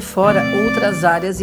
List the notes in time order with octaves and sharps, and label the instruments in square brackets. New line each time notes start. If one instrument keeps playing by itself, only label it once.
[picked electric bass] B2 D#3 C4 [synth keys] F3 A3 [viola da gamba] D5